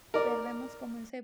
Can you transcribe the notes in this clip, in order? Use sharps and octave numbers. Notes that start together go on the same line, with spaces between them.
A#4 D5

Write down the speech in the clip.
perdemos como ese